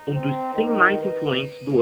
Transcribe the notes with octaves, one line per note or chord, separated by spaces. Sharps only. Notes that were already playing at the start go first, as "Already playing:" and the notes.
C4
D#3
B4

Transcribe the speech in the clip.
um dos 100 mais influentes do